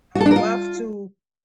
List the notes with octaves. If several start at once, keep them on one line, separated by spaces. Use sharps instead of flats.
F#4
A4
D4
A#4
F4